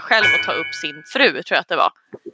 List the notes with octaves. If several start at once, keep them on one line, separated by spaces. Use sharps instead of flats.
F#6 G#6 C#7 D7 F#7